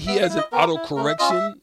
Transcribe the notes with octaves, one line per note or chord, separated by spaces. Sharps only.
B3 E5
F5
E4
D#5
B3 A#4
E4
A3 A#4
E5
C#4 F4 D#5
E5